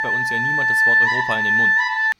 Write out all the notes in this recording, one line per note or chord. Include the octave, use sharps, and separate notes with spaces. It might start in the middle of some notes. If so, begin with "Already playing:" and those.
Already playing: A5
B5
A5
B5
A5